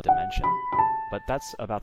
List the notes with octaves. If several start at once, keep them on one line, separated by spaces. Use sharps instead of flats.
F#5
B5
B5
A5